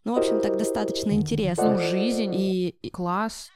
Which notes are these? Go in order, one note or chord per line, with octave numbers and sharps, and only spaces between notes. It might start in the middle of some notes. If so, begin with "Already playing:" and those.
E4 F#4 G4 A#4 C5 D#5
E2 D3 D#3
F4 A4 C5 D5 D#5 F#5